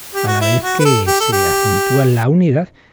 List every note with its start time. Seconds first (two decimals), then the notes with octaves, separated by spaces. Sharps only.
0.15 G4
0.27 F#4
0.41 E4
0.63 F#4
0.79 B4
0.85 A4
1.07 G4
1.20 A4
1.32 G4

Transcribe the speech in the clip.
a la vez que se acentúa la unidad.